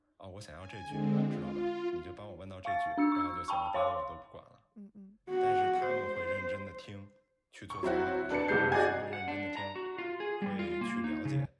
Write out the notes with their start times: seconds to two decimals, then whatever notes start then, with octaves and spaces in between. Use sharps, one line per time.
0.53 G#5
0.86 D3 G#3 C4
1.24 F4
2.65 F5 C#6 A6
2.98 D4 E6 C#7
3.12 C#6 E6
3.48 G5 A5 B5 C#6
3.74 C#5 F5 C6 D6
5.30 F#4
5.85 C5
7.70 C#6
7.83 F#3 C4 E4 F#4
8.30 D4 B4 A5 C#7
8.48 F#1 C3 G#3 A5 G6 C7
8.72 F#4 G#4 D5 D#5 G#5
9.13 F#5
9.28 D4
9.57 A#5
9.76 F#4
9.98 F4
10.20 G#4
10.42 G3
10.59 F4
10.81 A#3
11.04 D#4
11.25 C#3